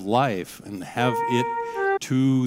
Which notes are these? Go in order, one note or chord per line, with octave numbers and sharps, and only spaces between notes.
A#4
G4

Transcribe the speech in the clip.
life and have it to